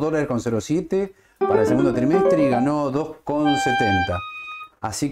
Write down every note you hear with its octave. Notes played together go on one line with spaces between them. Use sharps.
G4
A4
D#4
F4
D#4
G4
C#5
C#5
G5
G5
D#6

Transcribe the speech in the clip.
dólares con 07 para el segundo trimestre y ganó 2,70. Así